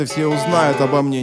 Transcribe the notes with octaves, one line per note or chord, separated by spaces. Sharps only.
F#3
A3
B2
G3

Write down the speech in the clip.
и все узнают обо мне?